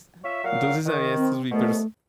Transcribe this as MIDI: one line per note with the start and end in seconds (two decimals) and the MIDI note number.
0.24 0.41 65
0.24 0.41 73
0.24 0.41 76
0.44 0.75 46
0.44 0.75 54
0.44 0.75 77
0.86 1.33 51
1.16 1.42 60
1.52 1.77 36
1.52 1.77 47
1.52 1.86 57
1.52 1.77 59